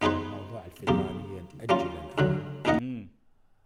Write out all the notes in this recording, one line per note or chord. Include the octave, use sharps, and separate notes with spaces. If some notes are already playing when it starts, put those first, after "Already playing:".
B3 D#4 G#4 B4 C5
B1 E2 A#3 G4
G3 A#3 C#4 F4
G2 D3 F#3
A1 D#2 A#2 D#4 D#5 F#5